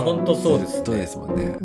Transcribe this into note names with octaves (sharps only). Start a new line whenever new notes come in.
F3 F#3 B3 E4 F#4
C4 C#4
C#4
G#3
F3 C4 C#4 A#4 C5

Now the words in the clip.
本当そうですね。そうですもんねう。